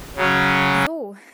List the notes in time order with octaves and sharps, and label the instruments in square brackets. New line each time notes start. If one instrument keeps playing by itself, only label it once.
[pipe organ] C#3 F#3 C#4